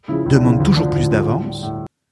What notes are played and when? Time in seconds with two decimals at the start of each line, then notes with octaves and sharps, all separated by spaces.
0.08 C#3 F3 E4
0.26 C#2 E4
0.35 D4
0.42 C#3 F3 E4
0.52 F4
0.59 D2 E4
0.76 D3 F3 D4
0.93 D2 E4
1.02 F4
1.11 D3 F3 G4
1.20 A4
1.27 A2
1.44 G3
1.63 A2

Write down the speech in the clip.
demande toujours plus d'avance,